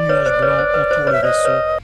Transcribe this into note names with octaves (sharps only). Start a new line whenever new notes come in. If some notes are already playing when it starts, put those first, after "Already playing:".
Already playing: D5
B4 C#5
C5
B4 C#5
C5
B4
C5
B4 C#5
E5
C5 D5 D#5
B4 C#5